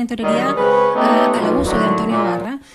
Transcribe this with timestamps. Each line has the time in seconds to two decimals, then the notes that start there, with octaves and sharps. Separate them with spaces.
0.23 F#2 D#3 G3 D#4
0.56 C#3 G#3 C4 C#4 B4
0.94 A3 B3 C#4 D#4 G4 A4
1.35 B1 B2 F3
1.65 A2 D3 D#3 F#3
2.09 A#2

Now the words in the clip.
anterioridad al abuso de Antonio Barra.